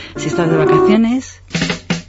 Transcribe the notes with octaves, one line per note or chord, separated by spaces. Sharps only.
D3 F4
F4
F#2 F4 G4
E4 F#4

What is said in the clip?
Si estás de vacaciones,